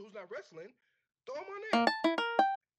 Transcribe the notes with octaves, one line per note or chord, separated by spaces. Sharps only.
A#3
A5
E4
A#4
G5